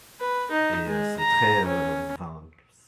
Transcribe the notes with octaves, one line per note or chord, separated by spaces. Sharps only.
B4
D#4
G#3
A#5
C#4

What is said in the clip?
Et euh, c'est très, euh, enfin,